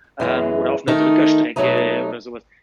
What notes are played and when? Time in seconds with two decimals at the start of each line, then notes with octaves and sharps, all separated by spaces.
0.20 F#2 E3 G#3
0.88 D#3 A3 D#4
1.56 B2 F#3 A3 D#4